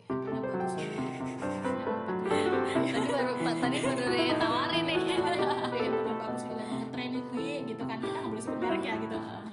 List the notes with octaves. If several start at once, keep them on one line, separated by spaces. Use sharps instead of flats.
C3 G4
C3 A4
C5
F#3
G5
D#3
C3
C3
G2 C5
C4 B4
A3 B4
F#3
G4
G2 A4
F#4
C4 G4
C3 E4
C3
B3
E3
C3
C3
A2 F#4
E4
A2 D#4
E4
B3
E3 E4
A2 F#4
A2 F#4
B2 G4
B2
B4
A4
C4 G4
A4
A3
B2
B2
C3
C3
B3
E3 A4
C3
C3
A2 G4
A2
C4 D#4
F#4
G3 E4
A2
A2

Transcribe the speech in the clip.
handphonenya bagus, Wi. Kameranya 4, Wi, gitu ya. Tadi baru tadi baru ditawarin nih. Tawarin, Wi, handphonenya bagus, Wi, lagi ngetren nih, Wi, gitu kan. Kita nggak boleh sebut merek ya, gitu.